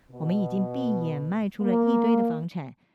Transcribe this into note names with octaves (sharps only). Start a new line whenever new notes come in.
B2
A#3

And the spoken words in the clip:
：“我们已经闭眼卖出了一堆的房产。”